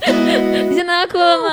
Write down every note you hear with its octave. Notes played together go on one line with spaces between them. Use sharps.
G#3 B3 E4 F#4 D#5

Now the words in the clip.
你现在要哭了吗？